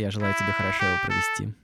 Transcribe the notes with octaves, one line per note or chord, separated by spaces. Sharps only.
E4
G4
A4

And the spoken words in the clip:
я желаю тебе хорошо его провести.